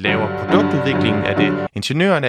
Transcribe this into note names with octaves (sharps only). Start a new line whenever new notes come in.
G2 D3 F#3
G2 D3 F#3
G2 D3 F#3
G2 D3 F#3